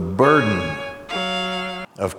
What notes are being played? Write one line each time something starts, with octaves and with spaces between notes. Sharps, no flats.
C#5 G#5
F#3 F5